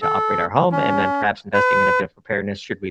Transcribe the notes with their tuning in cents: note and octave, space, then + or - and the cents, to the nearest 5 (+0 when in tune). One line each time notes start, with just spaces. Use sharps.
A4 -20
C#4 +30
B4 +35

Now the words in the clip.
to operate our home, and then perhaps investing in a bit of preparedness should we